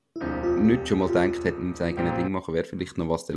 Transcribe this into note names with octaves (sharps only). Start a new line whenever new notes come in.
E4
E1 D2 C3 F3 D4
F4
G4
G4
F4
A#1 A#2 G3 C4 G4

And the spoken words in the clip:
nicht schon mal denkt, hätte ihm sein eigenes Ding machen, wäre vielleicht noch was, der